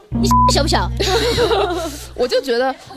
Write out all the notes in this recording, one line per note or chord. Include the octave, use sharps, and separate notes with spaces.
B1 A#3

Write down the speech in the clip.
你小不小？我就觉得